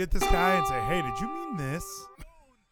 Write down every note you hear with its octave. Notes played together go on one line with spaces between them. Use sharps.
G4 D6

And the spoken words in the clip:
at this guy and say, "Hey, did you mean this?"